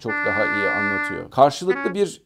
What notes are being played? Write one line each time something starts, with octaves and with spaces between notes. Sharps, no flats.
D4
B3
C#4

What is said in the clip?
çok daha iyi anlatıyor. Karşılıklı bir